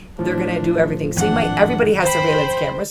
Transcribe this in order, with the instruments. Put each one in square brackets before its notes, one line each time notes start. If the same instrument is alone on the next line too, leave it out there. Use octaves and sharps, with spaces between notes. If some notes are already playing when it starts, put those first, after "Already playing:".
[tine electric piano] A2 F3 [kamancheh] D4
[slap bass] G#1 F2 E3 [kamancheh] D4 F#5
[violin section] C5 [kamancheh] G5 B5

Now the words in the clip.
They're going to do everything. So you might everybody has surveillance cameras.